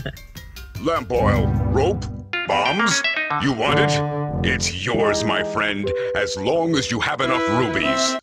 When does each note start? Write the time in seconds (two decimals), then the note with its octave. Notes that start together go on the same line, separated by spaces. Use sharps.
1.15 C#2 G2 A#2 G3 B3
2.33 F4
2.51 E2
2.66 G5
2.79 A#3
2.91 C#4
3.04 E5
3.17 D#4
3.30 D3
3.67 D3
4.29 F1
4.94 E3 G#3 D#4 G4 G#4 D#5
5.84 G4 B4
7.23 E4 B4
7.81 C4 E5